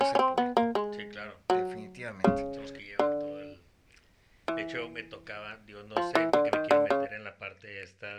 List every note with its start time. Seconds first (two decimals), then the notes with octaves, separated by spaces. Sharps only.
0.01 C#4
0.15 C#4
0.19 C4
0.38 B3
0.57 A#3
0.75 G#3
1.50 F#3
2.24 C#3
2.99 D3
4.48 E3
5.97 F3
6.15 E3
6.33 D3
6.53 D#3
6.71 D3
6.90 C#3